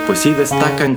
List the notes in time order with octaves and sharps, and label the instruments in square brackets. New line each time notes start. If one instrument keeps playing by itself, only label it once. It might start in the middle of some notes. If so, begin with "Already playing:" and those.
Already playing: [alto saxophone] D#4
[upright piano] C#3 [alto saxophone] C#4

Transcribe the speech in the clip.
pues sí destacan